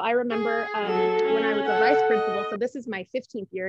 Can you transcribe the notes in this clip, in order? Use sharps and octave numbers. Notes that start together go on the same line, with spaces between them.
G#4
F#3 A4
C#4
A4 F#5
D#5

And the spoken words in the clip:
I remember um, when i was a vice principal so this is my 15th year